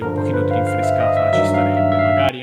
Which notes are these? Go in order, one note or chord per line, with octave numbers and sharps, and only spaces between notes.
G2 D3 F3 A#4
C5
B4
F5
F5
E5
D#5
E5
G2 D#3 F#3 E5
F5
E5
E5
F5